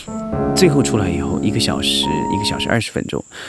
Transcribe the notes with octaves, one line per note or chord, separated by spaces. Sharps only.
A3
C#2
A#5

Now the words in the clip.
最后出来以后，一个小时，一个小时二十分钟，